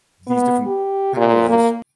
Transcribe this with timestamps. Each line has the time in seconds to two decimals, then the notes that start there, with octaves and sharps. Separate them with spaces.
0.27 B3
0.67 G4
1.17 A#2
1.49 A#3